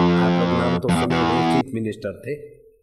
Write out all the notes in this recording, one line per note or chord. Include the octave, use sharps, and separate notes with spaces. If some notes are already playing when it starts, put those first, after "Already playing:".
Already playing: F2
F2
E2
E2